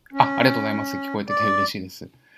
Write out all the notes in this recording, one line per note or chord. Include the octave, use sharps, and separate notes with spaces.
C#4
D5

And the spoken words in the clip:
あ、ありがとうございます。聞こえてて嬉しいです。